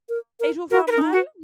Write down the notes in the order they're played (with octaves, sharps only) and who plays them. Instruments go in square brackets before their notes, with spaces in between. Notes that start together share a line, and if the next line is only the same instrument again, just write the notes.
[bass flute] A#4
A#4
[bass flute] F#4 [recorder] A#4
[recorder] B4
A#4
[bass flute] C#4
D#4
[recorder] F#4